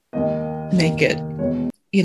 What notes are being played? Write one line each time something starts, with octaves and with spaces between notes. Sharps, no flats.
D#2 D#3 A#3 D#5
D#2 D#3 A#3
E1 E2 B2 G#3 B3 C#5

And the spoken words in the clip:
make it you